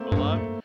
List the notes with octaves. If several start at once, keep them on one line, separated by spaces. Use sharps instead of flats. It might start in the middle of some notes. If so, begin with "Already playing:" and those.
Already playing: A3 A#3 C4
G2 A#3
A3